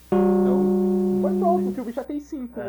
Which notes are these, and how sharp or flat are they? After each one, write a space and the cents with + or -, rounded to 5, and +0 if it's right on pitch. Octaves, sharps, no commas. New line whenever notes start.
G3 +5 F#4 -35